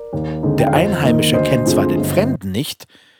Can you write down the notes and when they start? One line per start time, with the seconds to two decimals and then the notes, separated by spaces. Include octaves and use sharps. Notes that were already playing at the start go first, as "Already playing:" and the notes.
Already playing: A#4 D5
0.13 D#2
0.43 D3 G#3 C4 D#4
0.59 G5
0.67 F5
0.73 F2 C5 D#5
1.04 D#3 A#3 D#4
1.34 D2 C5 D#5
1.65 D3 F3 G#3 C4
1.95 G1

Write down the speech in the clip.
Der Einheimische kennt zwar den Fremden nicht,